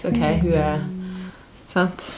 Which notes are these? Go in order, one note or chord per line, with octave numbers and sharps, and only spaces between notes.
D2 A#3
G#3
D2
F#3
D3